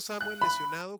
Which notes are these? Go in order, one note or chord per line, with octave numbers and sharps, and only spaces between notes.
F#6
B5